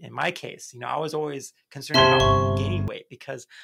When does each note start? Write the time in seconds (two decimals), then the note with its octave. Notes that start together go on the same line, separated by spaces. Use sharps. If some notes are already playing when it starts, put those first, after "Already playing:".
1.94 C3 E5 A5 C6 G#6 G7
2.20 G1 C#6